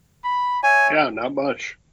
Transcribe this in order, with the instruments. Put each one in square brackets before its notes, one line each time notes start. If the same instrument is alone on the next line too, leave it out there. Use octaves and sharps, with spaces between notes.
[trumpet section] B5
[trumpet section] C#5 E5 [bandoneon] G#5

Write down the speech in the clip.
Yeah, not much.